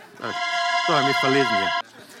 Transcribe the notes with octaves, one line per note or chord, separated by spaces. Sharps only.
F5 B5 C6 G#6